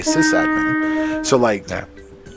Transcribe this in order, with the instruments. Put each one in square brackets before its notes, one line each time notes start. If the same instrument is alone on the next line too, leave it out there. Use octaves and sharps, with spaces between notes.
[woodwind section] D#4